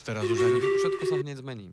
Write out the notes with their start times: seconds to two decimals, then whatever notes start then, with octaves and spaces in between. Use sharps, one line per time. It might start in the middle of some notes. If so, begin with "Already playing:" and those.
0.21 F#4
0.28 F4
0.36 F#4
0.61 G4
0.91 G4
0.99 F#4